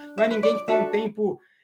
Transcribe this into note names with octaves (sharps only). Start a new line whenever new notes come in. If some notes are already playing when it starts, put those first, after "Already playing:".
Already playing: D4
E5
B4
D5
D5
D4 F#4 A4 E5